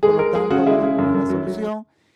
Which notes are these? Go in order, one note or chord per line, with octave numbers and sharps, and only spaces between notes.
G#3 G#4
G#3 A#4
G#3 G#4
C#3 F#4
G#3 E4
C#3
F#2
F#2
F#3
F#3